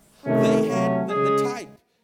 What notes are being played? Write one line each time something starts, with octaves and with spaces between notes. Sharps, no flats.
C3 D#3 A3 C#4
C3 F#3 A3 C#4
C#3 G#3 G#4